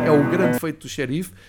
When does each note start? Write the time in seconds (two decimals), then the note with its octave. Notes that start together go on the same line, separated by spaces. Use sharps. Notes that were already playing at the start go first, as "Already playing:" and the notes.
Already playing: E1 E2 B2 G3 B3
0.42 B2 B3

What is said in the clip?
É o grande feito do Xerife,